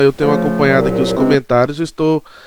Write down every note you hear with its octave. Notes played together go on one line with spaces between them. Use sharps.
C#3 F3 A3
C2 A#2 F#3
C3 E3 G#3 C4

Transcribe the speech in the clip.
Eu tenho acompanhado aqui os comentários e estou